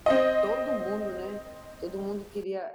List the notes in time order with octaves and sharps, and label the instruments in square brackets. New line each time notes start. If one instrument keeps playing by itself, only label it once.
[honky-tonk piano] C4 D#5